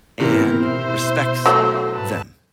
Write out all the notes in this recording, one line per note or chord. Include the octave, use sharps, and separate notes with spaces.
G#2 C3 E3 B3 E4 A#4
B2 E4 C5
F#3 A3
G#2 B4 A5